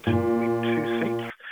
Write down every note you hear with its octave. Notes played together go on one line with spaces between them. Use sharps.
A#2